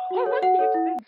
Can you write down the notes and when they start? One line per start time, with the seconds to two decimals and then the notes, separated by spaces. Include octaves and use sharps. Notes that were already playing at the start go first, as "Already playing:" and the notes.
Already playing: F#5
0.11 F#4
0.26 A4 C#5
0.42 F#4 F#5
0.59 A4 C#5
0.74 E4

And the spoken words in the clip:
or what the expense